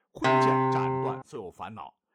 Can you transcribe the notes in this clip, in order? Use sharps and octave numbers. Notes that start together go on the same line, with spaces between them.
C3